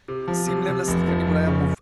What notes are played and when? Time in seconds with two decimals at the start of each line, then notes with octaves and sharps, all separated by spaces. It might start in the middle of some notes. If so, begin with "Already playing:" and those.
0.08 C3
0.28 F3
0.47 C3
0.68 C3
0.88 F1
1.08 F3
1.27 F2
1.47 C#3